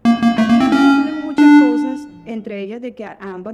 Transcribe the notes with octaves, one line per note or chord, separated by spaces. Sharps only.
A#3
A#3
A3
A#3
C4
C#4
D4